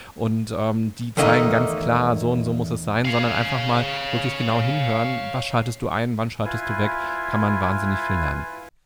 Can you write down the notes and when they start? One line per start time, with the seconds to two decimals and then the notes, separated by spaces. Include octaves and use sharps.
1.17 E2 D#3 A3 A#3 D4 D#4
3.05 C#5 F5
6.45 E4 F4 B4 G#5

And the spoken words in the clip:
und ähm, die zeigen ganz klar, so und so muss es sein, sondern einfach mal wirklich genau hinhören, was schaltest du ein, wann schaltest du weg, kann man wahnsinnig viel lernen.